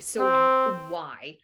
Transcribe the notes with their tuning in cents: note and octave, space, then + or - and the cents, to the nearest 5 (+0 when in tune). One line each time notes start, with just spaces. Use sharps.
C4 +0